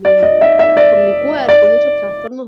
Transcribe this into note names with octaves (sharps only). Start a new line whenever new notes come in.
D5
D#5
E5
E5
D5
D5